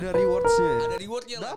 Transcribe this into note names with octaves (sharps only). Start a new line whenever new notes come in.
B4
A#4